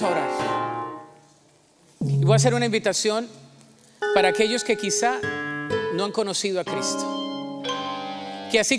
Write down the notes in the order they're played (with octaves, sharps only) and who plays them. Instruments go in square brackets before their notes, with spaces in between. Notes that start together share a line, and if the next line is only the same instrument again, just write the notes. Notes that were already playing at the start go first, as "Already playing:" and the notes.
[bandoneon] G#3 C4 D4 [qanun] F#4 A#4 C5
[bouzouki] A#2 [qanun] D#4 A4 D5
[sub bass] C#3
[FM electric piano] G#4 F#6 A6
[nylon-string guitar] D3 [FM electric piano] G#6
[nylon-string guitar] A4 B4
[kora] G3 [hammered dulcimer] G#3 C#4 D#4 [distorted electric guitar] C6
[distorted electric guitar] G2 G5 [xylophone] B4 C6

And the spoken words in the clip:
a orar. Y voy a hacer una invitación para aquellos que quizá no han conocido a Cristo. Que así